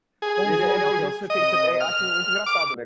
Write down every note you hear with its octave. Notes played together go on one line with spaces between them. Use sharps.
G#4
D#5
F6
D6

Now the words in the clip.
Um ele, ele é um que vlogcast, você tem que. Você é, acho muito engraçado, né?